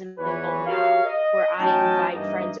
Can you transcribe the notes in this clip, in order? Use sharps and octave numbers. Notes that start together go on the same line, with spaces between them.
E2 E3 B4 C#5
F#4 G4 A#4 C#5 F5
D#5
A1 F#3 C#4 D#4 G5 A5
G2 E3 A#3 D#4 D#5